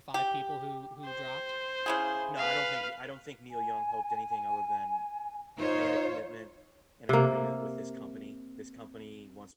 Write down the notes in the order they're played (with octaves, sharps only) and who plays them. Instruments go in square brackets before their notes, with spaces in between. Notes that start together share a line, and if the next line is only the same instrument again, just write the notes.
[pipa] G4
[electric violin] C5
[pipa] C#3 E4 G#4
[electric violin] B4 F5
[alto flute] G#5
[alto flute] D#4 [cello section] F4 C5 C#5
[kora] C3 A#3